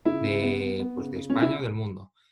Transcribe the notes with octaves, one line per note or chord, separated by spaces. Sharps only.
C#3 E4
C#3
B3
B3
B3
C#3
C#3
C#3 C#4
E4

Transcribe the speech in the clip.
de, pues, de España o del mundo.